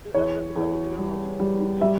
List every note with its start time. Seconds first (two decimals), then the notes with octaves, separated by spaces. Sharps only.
0.14 E2 C#5
0.56 E2
0.97 G3
1.40 G3
1.81 G3 E5